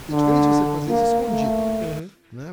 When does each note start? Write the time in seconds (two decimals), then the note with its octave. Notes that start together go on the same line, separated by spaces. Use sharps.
0.11 D3
0.89 A#3
1.26 A3